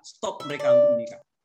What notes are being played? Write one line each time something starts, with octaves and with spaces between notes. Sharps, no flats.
E5
A4
D5